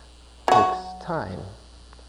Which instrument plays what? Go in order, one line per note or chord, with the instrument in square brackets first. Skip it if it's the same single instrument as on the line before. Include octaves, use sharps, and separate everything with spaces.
[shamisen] F#3 F#4